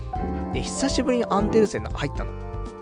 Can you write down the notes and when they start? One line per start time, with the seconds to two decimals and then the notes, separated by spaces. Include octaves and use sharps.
0.13 F#5
0.21 F#2 D3 F#3 G5
0.42 G5
0.51 F#5
0.75 D5
0.80 E5
1.09 D5
1.31 A4
1.38 A2 E3 G3 B4
1.48 D4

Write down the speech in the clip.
で、久しぶりにアンデルセンの中入ったの。